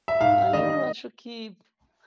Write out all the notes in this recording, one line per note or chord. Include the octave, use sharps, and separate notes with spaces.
E5
G#2 F5
D#3 G3 D#5